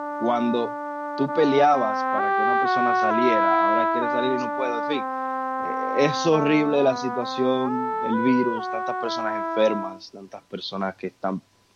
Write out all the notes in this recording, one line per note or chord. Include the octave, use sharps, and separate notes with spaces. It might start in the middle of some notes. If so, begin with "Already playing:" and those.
Already playing: D4
D4
C4
G4
F#4
E4
D4
C4
A3
B3
C4
A4
B4
F#4
E4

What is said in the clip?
Cuando tú peleabas para que una persona saliera, ahora quiere salir y no puede, en fin. Eh, es horrible la situación, el virus, tantas personas enfermas, tantas personas que están